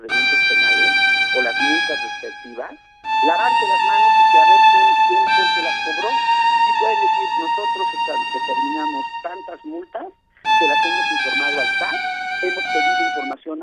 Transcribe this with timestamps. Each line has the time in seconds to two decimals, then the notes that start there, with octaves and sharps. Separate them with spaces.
0.10 G5
1.57 G#5
3.06 A5
3.42 A#5
3.80 A5
5.28 G5
5.65 G#5
6.02 A#5
6.75 A5
7.13 A#5
10.46 A5
10.83 G#5
11.19 G5
11.57 G5
11.93 F#5
12.31 G5
12.67 F#5